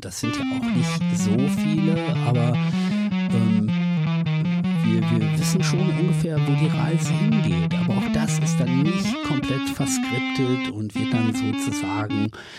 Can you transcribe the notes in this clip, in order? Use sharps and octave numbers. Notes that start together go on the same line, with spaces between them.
D4
C#4
C4
A#3
D#3
E3
F3
F#3
G3
G#3
G3
E3
D3
D#3
E3
F#3
G#3
F#3
F#3
F3
D#3
E3
D#3
F3
F#3
E3
F3
E3
D#3
E3
D#3
D3
D#3
D3
E3
D#3
D3
D#3
D#3
E3
F3
G3
A#3
A3
D#3
D#3
E3
F3
G3
G#3
D#4
D4
C#4
C#4
C4
B3
C4
C4
B3
C4
C#4
D4
C#4